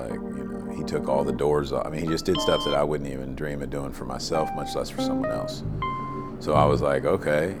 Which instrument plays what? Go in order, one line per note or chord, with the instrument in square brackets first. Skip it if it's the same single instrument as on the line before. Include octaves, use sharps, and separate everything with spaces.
[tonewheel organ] G3 A#3
[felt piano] E6
[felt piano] D4 D#5 A5 [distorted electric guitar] C6
[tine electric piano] G5
C4
D#5
G#1
C6
A#1